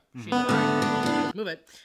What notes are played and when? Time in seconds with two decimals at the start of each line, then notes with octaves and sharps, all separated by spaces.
0.32 B3
0.49 D3 A3 B3
0.82 D4
1.03 A2 D4